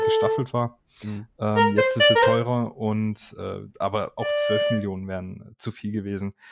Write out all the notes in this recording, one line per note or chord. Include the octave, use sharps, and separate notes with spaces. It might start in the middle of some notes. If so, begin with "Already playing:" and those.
Already playing: A4
A#4
C5
D5
A#4
C5
D5